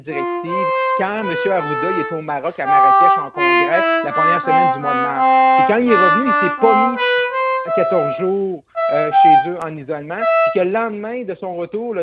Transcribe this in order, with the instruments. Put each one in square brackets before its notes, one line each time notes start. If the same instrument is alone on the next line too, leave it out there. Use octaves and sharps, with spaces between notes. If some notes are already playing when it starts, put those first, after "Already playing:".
[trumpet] F4
C5
B4
A4
G4
F4
E4
D4
C4
B3
C4
D4
D4
C4
B4
C5
E5
E5
G5
E5